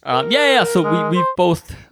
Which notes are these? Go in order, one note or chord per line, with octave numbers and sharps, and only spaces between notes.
A#4
G#3
C5